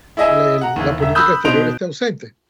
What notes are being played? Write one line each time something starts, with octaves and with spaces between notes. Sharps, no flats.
E4 G#4 D#5 E5 G#5
F#5 A#5
D#2 E3
E1 E5
B5 D#6 E6 F#6 G6
B2 D#4 C5 C6 D7 F7